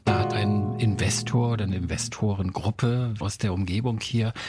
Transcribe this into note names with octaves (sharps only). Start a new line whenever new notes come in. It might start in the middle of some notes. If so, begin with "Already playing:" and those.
A#2 D#3 G#3 F4 F#4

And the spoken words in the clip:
Da hat ein Investor oder eine Investorengruppe aus der Umgebung hier,